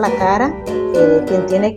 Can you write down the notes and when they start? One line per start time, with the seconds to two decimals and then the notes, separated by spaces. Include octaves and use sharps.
0.05 G3 A3 A#3 A#4 B4
0.66 F#3 G#3 A3
0.95 F3 B3 C#4 D4
1.27 G2 F#3 A3 C#4 F4 A#4
1.50 B3 D4